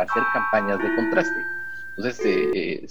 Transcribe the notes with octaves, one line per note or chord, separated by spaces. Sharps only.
G#5 A5 B5 C#6 E6 G6
E4 F4 A5 F#6
G6
F4 F#4 A4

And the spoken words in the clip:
hacer campañas de contraste. Entonces,